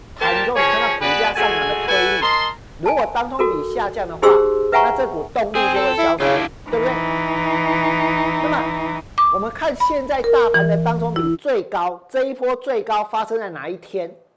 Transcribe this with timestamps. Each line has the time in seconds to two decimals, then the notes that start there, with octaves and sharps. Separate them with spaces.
0.21 A#2 G4 A#4 C5 A5
0.55 F3 C#4 G#4 C#5
1.01 B3 D4 F#4 G#4 B4
1.36 G#3 A3 F#4 G#5
1.88 E4 F#4 A4 B4 F#5 G#5
2.22 A#4 D#5 A5 C6
2.86 G#5 A5
3.39 F#4 A4 A#4
4.22 D#4 G4 G#4 C5 C6 E6
4.72 B4 E5 F#5 G#5 A#5 C#6
5.55 C4 G#4
5.76 A4
5.98 E4
6.20 C#3 D4 E4 F4
6.70 E3 D#4
9.18 D6
9.80 B5
10.24 A#4
10.54 E3
11.16 E4